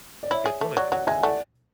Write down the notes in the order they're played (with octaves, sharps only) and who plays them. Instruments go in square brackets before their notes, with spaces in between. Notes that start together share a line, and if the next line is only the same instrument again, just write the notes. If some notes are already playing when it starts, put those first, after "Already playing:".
[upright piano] D5
[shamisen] E4 [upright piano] C#5 E5
[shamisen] G#4
A3
[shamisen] F#3 [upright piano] D5 F#5
[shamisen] F#3 [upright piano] D5 F#5
[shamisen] G#3 [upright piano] E5 G#5
[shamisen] A3 [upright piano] D5 F#5